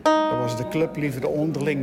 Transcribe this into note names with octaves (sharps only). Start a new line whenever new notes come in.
D#4